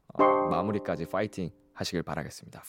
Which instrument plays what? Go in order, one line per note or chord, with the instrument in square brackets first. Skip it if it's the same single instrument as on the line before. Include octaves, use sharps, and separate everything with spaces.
[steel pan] D4 G4 C5 D#5 C6 C#6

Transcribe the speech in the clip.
어, 마무리까지 파이팅 하시길 바라겠습니다.